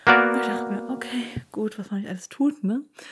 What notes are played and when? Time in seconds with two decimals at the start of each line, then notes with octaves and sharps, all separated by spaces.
0.07 A#3 B3 F#4 A#4 D5